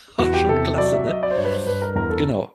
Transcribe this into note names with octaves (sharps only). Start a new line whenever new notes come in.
E2 F#4
G4
C3 A4
F#3 D5
E5
F#3 D#5
D5
C5
G2 C#5
B4
C5
G2 B4
A#4
E2 A#4
A4